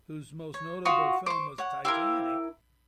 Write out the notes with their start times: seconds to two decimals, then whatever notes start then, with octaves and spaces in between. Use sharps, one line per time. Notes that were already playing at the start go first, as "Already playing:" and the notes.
0.54 C#5
0.85 F4 F#4 C#6 D#6
1.26 C5 C#6 D6
1.58 C#5 F#5
1.85 E4 G4 A#4 C5 F5